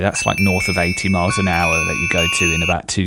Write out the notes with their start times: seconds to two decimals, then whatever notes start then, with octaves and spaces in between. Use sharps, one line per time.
0.16 E7
0.38 D7
0.60 C#7
0.83 D7
1.28 C#6 F#6
1.53 D7
1.63 D#7
1.73 E7
2.18 F7
2.40 E7